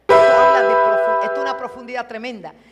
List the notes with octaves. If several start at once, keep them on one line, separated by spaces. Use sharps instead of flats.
G4 B4 E5